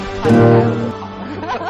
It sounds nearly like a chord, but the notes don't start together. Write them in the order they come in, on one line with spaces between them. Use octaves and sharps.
D#3 A#2 G3